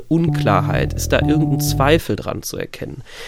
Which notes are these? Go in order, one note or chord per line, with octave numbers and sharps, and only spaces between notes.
D3
E1
D3
G#1